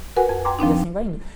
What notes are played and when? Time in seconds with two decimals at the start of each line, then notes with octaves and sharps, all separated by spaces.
0.16 F#4 A#4 B4 F#5 G#5
0.29 F2
0.45 G5 A#5 C6 D6
0.59 F3 C4 D4 D#4